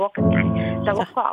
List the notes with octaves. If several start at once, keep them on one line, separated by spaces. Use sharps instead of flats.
F2 A2 E3